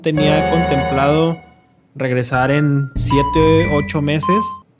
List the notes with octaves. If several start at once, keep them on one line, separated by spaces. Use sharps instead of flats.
D#2 F3 G3 G#4 C#5 F#5
B2 F6
A#1 A#2
B5
G#2 E3
F2 G3 B6 D7
C6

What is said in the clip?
tenía contemplado regresar en 7, 8 meses